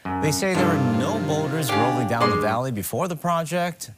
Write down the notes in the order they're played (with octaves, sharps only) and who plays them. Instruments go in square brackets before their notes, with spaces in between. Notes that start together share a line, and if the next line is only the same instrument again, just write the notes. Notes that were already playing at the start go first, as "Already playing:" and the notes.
[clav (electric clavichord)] F#2
[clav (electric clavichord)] G2 D4 A4 [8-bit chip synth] C3 D#3 F4 [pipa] F3
[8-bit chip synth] D3 D4 [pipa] C#4 F5 [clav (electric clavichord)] G4
[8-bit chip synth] G2 [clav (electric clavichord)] G#3 [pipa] D5 C6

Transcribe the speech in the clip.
They say there were no boulders rolling down the valley before the project.